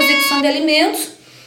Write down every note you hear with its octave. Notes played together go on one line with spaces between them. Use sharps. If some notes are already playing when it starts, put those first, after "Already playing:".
Already playing: C#5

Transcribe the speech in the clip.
execução de alimentos,